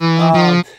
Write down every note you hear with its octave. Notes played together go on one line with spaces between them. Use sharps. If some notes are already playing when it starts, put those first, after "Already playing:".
Already playing: E3
F3